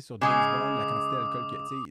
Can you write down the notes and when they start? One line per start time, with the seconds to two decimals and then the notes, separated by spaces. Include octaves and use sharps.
0.21 C#3 G#3 D6 D#6